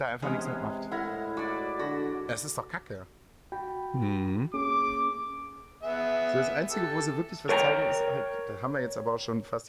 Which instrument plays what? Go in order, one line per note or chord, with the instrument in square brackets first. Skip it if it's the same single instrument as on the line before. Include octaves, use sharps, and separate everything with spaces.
[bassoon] C3 [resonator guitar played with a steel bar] E3 B3 C#4 [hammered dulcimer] G#3
[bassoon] A2 [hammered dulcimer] E4 [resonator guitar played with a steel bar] A#4 F#5
[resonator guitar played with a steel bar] F#4 [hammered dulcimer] D5 D6
[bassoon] D3 [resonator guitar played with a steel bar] F#4
[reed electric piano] F#4 G5 B5
[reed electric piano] A#3 C#4 G#4 [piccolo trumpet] D6
[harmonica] B3 G#4 E5
G4 A4 E6
[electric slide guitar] A#4 C#5 G5 G#5 A#5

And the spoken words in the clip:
da einfach nichts mitmacht. Es ist doch kacke. Mhm. So, das Einzige, wo sie wirklich was zeigen, ist halt, da haben wir jetzt aber auch schon fast